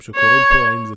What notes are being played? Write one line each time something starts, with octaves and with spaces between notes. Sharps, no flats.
C#5